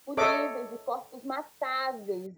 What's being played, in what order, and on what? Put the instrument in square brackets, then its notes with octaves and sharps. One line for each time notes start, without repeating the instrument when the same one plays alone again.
[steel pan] A4 C#5 D#5 E5 D6